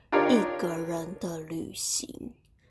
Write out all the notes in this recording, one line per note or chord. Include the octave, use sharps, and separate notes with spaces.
D4 D#4 F4 G4 A#4 C#5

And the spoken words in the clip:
一个人的旅行。